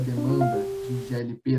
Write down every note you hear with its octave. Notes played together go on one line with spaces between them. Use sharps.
D4
F4
F5
G4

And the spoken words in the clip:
demanda de GLP